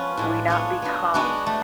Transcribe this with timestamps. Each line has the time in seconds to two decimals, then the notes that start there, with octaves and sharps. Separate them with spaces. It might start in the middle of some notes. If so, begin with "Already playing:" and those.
Already playing: F3 B3 C#4 F4 B4
0.17 A2 G#3 D4
0.48 B3 D4 F4 G#4 C#5
0.82 B3 D4 F#4
1.14 G#3 B3 D4 F#4
1.46 A3